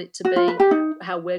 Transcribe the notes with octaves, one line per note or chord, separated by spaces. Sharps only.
F#4
F4
B4
G4
D#4